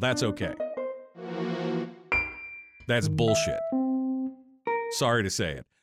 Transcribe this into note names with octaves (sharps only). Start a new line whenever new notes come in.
D4
D#4
D#5
C5
E3 F3 A#3 F#4
D7
D#3
E5
C4
A#4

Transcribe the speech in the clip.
That's okay. That's bullshit. Sorry to say it.